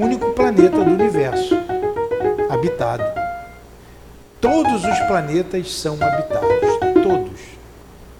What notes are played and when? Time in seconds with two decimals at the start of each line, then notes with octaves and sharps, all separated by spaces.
0.02 F#4
0.21 A#4
0.40 G#4
0.58 F4
0.73 D#4
0.81 F#4
0.86 F4
0.99 G#4
1.14 G#4
1.32 F#4
1.51 F4
1.69 F#4
1.82 G#4
1.96 A#4
2.11 B4
2.20 F#4
2.24 G#4
2.38 G#4
2.53 A#4
2.66 B4
2.79 D5
2.99 D#5
3.16 F5
4.46 F#5
4.65 G#5
4.83 F5
4.91 F#5
5.00 F5
6.01 F5
6.13 D#5
6.30 D5
6.42 A#4
6.50 B4
6.62 G#4
6.68 A#4
6.82 F#4
6.96 F4
7.10 F#4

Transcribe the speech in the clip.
único planeta do universo habitado. Todos os planetas são habitados, todos.